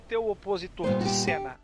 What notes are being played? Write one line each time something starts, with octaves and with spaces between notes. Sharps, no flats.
A#2 G3 B3 D#4 C5
F#4
G4
G4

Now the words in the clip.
teu opositor de cena